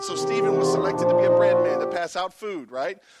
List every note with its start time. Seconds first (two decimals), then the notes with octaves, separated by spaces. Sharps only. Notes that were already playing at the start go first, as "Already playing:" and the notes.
Already playing: G4
0.08 E2 C3 D#3
0.51 F#4
0.62 F4
0.73 D#4
0.84 D4
0.95 A#2 D4
0.98 F3
1.05 D4
1.16 D4
1.27 D#4
1.38 F4
1.52 F#4
1.66 G4
1.82 D3